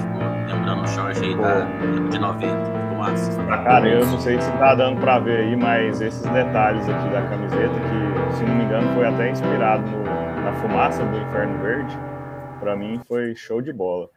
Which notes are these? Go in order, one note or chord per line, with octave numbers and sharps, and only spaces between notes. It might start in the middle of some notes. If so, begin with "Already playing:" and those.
Already playing: A#1 A2 F3
A#1
A2 F3
A1
G2 D3 F3 A#3
A1
G2 D3 F3 A#3
A2
F3 A#3 E4
A2
F3 A#3 E4
F2
C3 E3
F2
C3 E3
A#2
G3 C4
A#2
G3 C4
E1
E2 C3
E1
E2 C3
F1
F2 E3 A#3
F1
F2 E3 A#3
C3
E3 G3 C4 E4
C3
E3 G3 C4 E4
F1
E2 C3 E3
F1
E2 C3 E3
F1
E2 D3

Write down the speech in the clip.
Ficou lembrando o short aí ficou. da tempo de 90. Ficou massa. Cara, eu não sei se tá dando para ver aí, mas esses detalhes aqui da camiseta, que, se não me engano, foi até inspirado no, na fumaça do Inferno Verde, para mim foi show de bola.